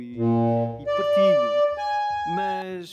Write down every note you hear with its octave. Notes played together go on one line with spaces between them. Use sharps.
A#2
D5
G#5